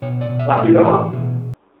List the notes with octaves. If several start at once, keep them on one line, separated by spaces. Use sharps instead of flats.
B2 C#5
D5
B2
E5
G#4
A2 A4
D4
E3 E4
F#4
B2 G#4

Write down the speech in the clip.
Lagi dong.